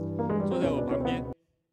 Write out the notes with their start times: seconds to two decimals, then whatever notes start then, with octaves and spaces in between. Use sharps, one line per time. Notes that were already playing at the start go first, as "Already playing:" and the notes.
Already playing: G2 E3
0.19 A#3
0.29 G#3
0.40 G3
0.51 C4
0.61 C#2 B2 C#4
0.76 D4
0.91 C#4
1.00 C4
1.05 B3